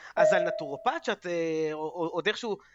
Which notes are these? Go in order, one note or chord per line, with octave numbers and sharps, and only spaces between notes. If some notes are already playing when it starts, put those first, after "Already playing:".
D#5 E5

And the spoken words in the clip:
אז על נטורופט שאת, אה, עוד איכשהו,